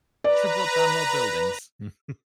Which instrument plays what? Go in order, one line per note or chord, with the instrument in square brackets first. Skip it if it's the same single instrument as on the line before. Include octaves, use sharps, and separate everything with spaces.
[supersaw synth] B4 A#5 [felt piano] D5